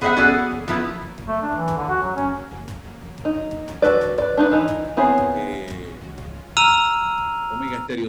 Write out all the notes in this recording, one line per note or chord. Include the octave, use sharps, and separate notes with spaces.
B3 G#4 C5 D#5 E5 F#5
B3 C#4 F#4 G#4 A4 D5
F3 B3 E4
A3
D4
E3
D3
F#4
F#3
C#4
D#4
F#4 A4 B4 D5
B4 D5
D4 D#4 B4
E3 D#4
B3 C4 E4 G#4 C#5
A#5 E6 F6 D#7 F7